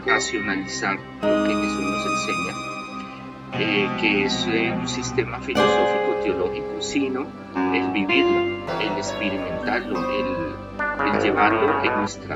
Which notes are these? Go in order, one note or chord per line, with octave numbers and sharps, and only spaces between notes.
G4 A#6 C#7
G#3 D#4 D6 D#6
B2 F3 G#3 C4
G#4 C5 D5 F#5
F#2
F4
E3 F#3 A4 B4 E5 G5
G2 C#5
D#5
B3 G6
C5 B5 C#6 D#6
D4
C#3
G#1
D#3
A2
C#3
B2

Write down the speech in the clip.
racionalizar lo que Jesús nos enseña, que es un sistema filosófico teológico, sino el vivirlo, el experimentarlo, el llevarlo en nuestra